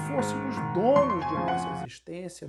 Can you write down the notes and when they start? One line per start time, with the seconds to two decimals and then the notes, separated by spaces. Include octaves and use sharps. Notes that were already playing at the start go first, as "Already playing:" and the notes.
Already playing: G#2 D#3
0.18 G#2
0.57 D#3
0.96 F2 C6
1.03 C#6
1.10 C6
1.22 G#5
1.34 C#3 F3
1.48 F#5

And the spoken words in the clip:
fôssemos donos de nossa existência,